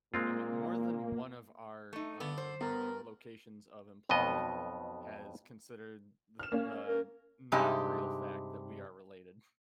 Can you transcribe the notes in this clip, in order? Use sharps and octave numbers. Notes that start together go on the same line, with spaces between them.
A#2 G#3 A#3 C4 F4
A3 D#4
D3 B3
C5
G2 B3 A#4
B1 F2 B2 B3 D#5
F6 E7
A#3 C#4
A#4
G2 C3 G#3 D#4 G4